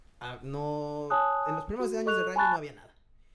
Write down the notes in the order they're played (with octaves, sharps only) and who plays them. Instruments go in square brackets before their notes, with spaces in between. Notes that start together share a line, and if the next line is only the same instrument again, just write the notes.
[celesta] C#5 G#5 A5 D#6 F#6
F#4
A4 D#5 C#6 F#6 F7
G#5 A5 B5 C#6 F#6 A6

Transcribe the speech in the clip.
ah, no, en los primeros años del rally no había nada.